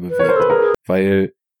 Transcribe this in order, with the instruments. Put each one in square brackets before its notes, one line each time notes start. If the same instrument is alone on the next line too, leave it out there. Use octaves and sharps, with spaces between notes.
[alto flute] B4
[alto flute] A#4 [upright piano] C#5
[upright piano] C5
[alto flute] A4 [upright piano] B4
[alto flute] G#4 [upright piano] A#4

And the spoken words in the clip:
bewegt. Weil